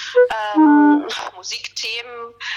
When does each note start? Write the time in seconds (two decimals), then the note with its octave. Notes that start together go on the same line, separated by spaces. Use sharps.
0.16 B4
0.57 D#4
0.66 D4